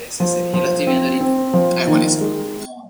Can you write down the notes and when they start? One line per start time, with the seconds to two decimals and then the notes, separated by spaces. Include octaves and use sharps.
0.20 F3
0.54 F3
0.87 C4
1.21 C4
1.53 F3
1.87 D#3
2.21 G#3